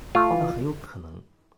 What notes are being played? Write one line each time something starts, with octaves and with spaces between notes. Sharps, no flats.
A3 F4
E3